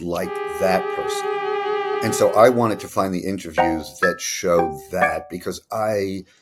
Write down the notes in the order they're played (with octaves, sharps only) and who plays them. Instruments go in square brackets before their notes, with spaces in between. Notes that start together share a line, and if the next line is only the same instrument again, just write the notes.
[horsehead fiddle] G4 G#4
[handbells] C5 D#5 F#5 G5 A#5
E6 G#6 A6
G4 G5
D5 F#5 D6 G#6 C#7 D7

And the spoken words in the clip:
like that person. And so I wanted to find the interviews that showed that because I